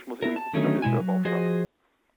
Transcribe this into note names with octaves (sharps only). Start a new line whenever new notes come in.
B3 E4 A#4
A5
D3 D#3 F#3 A3 C#4 D#4
B2 G#3 E4 G#5
F#3
F3 F#4 G#4 C5 D#5